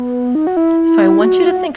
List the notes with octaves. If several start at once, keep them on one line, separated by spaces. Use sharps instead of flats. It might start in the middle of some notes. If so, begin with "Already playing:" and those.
Already playing: B3
D#4
F#4
E4
F#4